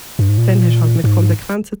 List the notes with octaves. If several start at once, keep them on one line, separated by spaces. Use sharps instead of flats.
G2
G#2
A#2
G#2